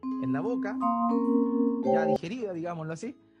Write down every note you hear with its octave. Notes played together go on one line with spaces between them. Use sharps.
C4
A#3 F5 C6 D#6
A#3 C4 C#4 A#4
A3 G4 C5 C#5 G5